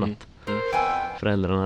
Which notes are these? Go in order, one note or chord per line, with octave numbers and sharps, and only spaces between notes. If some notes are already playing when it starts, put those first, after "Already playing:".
A#4 C5
F2 B3 G5 G#5